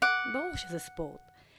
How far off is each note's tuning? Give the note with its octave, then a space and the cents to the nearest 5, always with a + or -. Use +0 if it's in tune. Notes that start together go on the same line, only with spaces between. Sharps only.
F#5 +0 D6 -5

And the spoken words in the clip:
ברור שזה ספורט.